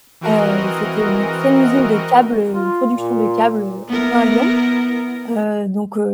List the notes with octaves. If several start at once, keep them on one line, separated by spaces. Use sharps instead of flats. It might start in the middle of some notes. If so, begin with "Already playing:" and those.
E3 C4 F#4 A#4 D#5
F4
A#2
B3 E4 A#4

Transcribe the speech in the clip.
C'était une ancienne usine de câbles, une production de câbles en plein Lyon. donc